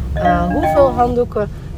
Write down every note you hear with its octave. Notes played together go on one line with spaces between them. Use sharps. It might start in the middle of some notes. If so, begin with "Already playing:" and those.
D#5
D4 D5 F5
D4
D#5 G5
F4